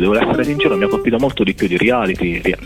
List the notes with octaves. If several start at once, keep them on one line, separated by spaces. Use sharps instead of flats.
F4
D#4
D4
G4